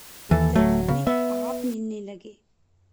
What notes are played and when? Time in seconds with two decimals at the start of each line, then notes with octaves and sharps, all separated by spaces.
0.31 D#2 E3 A4
0.55 D1 F#3 A3
0.88 C#3
1.07 B3 E5